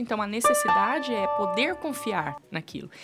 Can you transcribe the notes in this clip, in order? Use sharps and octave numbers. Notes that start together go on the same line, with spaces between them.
D5
A5